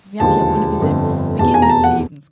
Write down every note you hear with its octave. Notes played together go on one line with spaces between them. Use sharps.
E1 D#2 D3 F3 G#3 A5
G1 F2 D3
F1 E2 B2 A5
G#5
A#5
A5
F#5